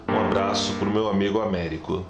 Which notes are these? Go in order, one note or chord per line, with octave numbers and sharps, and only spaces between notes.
G2 A#3 G4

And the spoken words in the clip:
Um abraço pro meu amigo Américo.